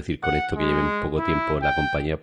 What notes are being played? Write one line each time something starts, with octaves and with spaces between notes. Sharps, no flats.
F#5
G#3
E4
G5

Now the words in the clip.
decir con esto que lleven poco tiempo en la compañía,